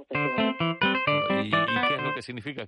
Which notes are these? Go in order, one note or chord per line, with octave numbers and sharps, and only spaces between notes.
D3 C5
A3 C4
E3
G3 C4 B4
C5
D3 D5
G3 C4
E3 D5
C5
B3
D5
D3 C5